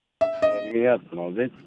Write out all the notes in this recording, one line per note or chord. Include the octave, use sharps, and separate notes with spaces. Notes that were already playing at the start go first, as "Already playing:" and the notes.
E5
D#5